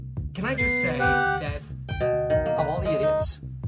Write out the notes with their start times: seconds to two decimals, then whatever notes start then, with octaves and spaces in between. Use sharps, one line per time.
0.58 B3 C7
1.00 G4 F#5 F#6
1.89 G5
2.00 B2
2.30 D#3
2.46 A#3
2.59 B4
2.85 G#3
3.03 D#4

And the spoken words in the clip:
Can I just say that of all the idiots